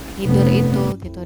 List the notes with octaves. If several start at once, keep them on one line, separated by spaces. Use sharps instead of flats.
F1 B3